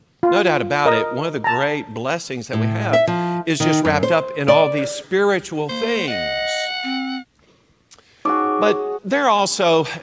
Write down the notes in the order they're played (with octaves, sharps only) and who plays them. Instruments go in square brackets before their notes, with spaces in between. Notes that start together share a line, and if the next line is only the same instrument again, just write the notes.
[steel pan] F4
A#4 D#5
A5 A#5
[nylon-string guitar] A2
E5
F3
D#3
F#2
C5
D5
[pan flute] A#3 [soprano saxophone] C5
[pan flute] D#5 [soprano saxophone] F#5
[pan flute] C4
[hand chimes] D#4 D6 [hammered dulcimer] F#4 G#4 C#5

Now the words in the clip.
No doubt about it, one of the great blessings that we have is just wrapped up in all these spiritual things. But there also,